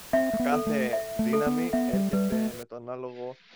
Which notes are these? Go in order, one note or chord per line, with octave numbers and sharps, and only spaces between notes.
C4 E5
A3
B3
A4
A3
E5
A3
A4
B3
B3 E5
G3
G3 B4
A3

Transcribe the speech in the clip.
κάθε δύναμη έρχεται με το ανάλογο